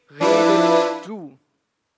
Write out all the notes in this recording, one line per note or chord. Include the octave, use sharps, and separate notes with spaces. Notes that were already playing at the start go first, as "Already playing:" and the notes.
F3 D4 E4 B4